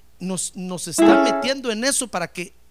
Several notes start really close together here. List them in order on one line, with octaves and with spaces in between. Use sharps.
E4 G#4 A4 C#4